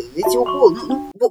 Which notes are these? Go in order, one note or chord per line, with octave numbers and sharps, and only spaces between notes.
F#4 E5 A5
C6 C#6
D4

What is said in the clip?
эти уколы, ну, ну